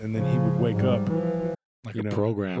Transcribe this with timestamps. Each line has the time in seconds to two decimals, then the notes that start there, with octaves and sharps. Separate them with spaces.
0.14 C#3 F3
0.70 G#2 G3
1.08 E3 F3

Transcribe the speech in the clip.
and then he would wake up Like a know, program.